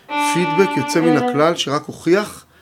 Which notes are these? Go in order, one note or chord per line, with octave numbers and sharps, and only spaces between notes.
D4
D4
B3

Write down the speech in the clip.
פידבק יוצא מן הכלל שרק הוכיח